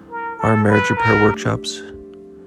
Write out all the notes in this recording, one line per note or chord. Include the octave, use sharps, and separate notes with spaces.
A#4
A4
B4
A#4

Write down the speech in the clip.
our marriage repair workshops